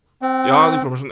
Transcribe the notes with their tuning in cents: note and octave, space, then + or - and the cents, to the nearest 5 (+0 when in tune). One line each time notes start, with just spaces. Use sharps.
C4 +0 G5 -45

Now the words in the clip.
Ja, Nick Robertson.